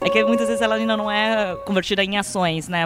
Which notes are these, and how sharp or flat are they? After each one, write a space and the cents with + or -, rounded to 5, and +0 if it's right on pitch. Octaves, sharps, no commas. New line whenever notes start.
C#5 +0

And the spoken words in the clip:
É que muitas vezes ela ainda não é convertida em ações, né?